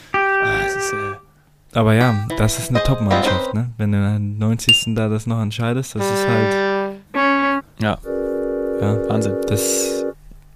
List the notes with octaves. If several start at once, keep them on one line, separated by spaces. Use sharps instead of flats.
G4
G4
E3
G#4 C5 D#5
G3 G#3 B3 C4 F4
C4 C#4 D#4 B4 C5
F7
G3
C#4
C#4 F#4 G#4 A#4 B4 D5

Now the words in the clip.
Ah, ist äh, Aber ja, das ist eine Top-Mannschaft, ne? Wenn du in der 90. da das noch entscheidest, das ist halt. Ja. Ja, Wahnsinn. das